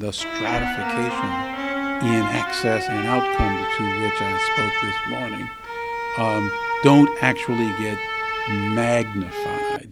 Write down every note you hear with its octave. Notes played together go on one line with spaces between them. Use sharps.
E4
B3
A#3
C4
C#4
F4
F#4
G4
A4
A#4
A4
G#4